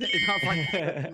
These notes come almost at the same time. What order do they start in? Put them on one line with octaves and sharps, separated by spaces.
F#7 G7 C#7 A#6 C7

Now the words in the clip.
det, det er faktisk,